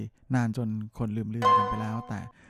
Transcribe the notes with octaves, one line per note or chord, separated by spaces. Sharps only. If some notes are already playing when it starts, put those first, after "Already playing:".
B3 C6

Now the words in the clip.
นานจนคนลืมๆกันไปแล้ว แต่